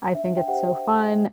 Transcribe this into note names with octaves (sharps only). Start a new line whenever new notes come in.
D4 E5
G5
G4 C5 F#5